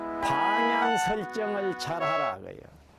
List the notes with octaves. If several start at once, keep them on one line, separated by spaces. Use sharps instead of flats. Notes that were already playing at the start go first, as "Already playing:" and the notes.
Already playing: G#3 B3 E4
G#5 B5
F#5 A5
B3 F#4
C#5 E5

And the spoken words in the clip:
방향 설정을 잘 하라 고해요.